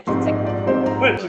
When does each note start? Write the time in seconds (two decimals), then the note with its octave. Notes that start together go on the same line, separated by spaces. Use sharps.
0.07 A#1 G#2 G3 C4 D#4 C6
0.27 D#5
0.46 D5
0.66 A#1 G#2 G3 C4 D#4 C5
0.86 A#5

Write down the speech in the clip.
critique. Ouais, puis